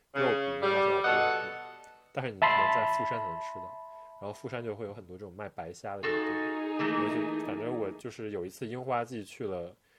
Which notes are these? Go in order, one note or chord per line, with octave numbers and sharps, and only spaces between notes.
C#3
G3
B2 A4 D#5 F#5
E5 A5 B5 C6
D#4 F4 F#4 G#4 A4
E3 A3 A#3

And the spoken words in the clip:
肉比樱花虾要多很多，但是你只能在富山才能吃到，然后富山就会有很多这种卖白虾的这种店。我是反正我就是有一次樱花季去了，